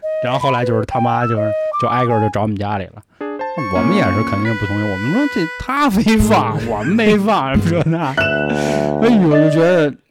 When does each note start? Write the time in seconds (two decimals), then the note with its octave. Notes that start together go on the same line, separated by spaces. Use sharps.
0.03 D#5
0.40 B5
0.60 B4
0.90 G5
1.21 E6
1.36 D#5
1.73 D6
2.09 G#5
3.21 D4 G#4
3.39 C5 A5
3.58 C#6
3.75 A#2 A#3 C#4
4.45 B4 B6
6.19 A2 D#3 G#3 A4
7.54 G2 C#3 G#3 A#3 B3
8.17 D2 E5 F#6 E7
9.31 D4 D5 D#5 A6